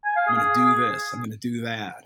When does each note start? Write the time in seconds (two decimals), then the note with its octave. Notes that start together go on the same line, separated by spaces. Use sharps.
0.05 G#5
0.16 F5
0.28 G#4